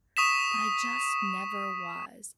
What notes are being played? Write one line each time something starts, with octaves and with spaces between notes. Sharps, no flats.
C#6 D#6 B6 E7